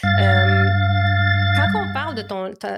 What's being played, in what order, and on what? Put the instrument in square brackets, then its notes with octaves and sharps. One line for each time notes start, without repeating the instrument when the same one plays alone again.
[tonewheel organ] G2 F5 A6